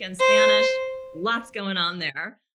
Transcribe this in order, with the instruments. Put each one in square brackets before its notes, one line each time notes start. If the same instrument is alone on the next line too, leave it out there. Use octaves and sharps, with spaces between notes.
[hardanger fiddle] C5